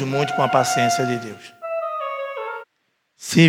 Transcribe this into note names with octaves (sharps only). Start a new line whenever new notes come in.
F5
F#5
F5
F#5
F5
F#5
F5
E5
D#5
C#5
C#5
A4
A#4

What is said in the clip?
muito com a paciência de Deus. Se